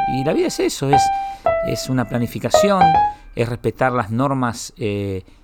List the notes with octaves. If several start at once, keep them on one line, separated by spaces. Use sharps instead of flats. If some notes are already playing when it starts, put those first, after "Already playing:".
Already playing: G5
G5
E5
D#5
G5
G#5